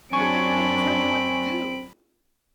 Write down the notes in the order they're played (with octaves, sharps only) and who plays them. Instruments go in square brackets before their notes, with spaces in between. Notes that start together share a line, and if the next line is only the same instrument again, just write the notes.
[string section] F#2 D4 [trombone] C4 [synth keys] G#5 C#6 [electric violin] B5 D7